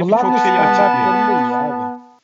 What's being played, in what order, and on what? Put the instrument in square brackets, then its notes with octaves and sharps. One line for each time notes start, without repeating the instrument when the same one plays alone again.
[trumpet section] B3 A5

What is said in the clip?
birçok şeyi açıklıyor. da iyi abi.